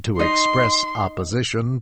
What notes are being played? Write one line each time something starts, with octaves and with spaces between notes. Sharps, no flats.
D#4 D#5 C6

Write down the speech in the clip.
to express opposition